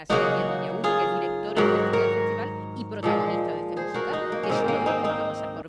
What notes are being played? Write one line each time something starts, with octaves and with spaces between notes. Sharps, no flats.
C#3 F#3 A#3 D#4 F#4
F4 G#4
G#2 D#3 F#3 F#4 A#4
A#4 C#5
A#2 F3 G#3
G#4 C5
F#4 A#4
D#4 F#4
A#3
C#4
G#2 D#3 A#3 C4
A#3 C#4
C4 D#4
C4 D#4